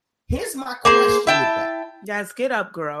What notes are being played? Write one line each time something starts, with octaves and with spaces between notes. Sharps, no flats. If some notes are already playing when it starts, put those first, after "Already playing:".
A#3 G#4 C5
E4 G5 A5